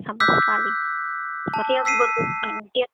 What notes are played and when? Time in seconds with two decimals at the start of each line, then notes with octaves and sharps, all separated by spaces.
0.20 D6 E6 F#6 G6 B6
1.54 A5
1.85 E6 B6 C7 D#7